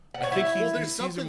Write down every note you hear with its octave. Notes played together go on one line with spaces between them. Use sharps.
F#5
C#5
E4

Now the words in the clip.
I think he's. well, there's sees her something.